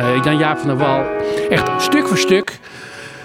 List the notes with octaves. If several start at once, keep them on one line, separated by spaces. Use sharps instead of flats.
E3 B3 F#4
E3 A#3 D#4 G#4
F#3 C#4 F#4